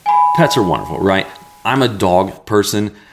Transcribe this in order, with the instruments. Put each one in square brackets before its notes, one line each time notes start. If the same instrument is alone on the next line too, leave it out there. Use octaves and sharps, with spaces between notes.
[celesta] G#5 B5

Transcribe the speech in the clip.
Pets are wonderful, right? I'm a dog person.